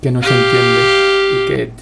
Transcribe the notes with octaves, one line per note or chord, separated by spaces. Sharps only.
G4 F5